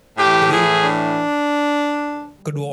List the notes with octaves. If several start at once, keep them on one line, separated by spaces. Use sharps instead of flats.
A2 E3 G4
G#4
D4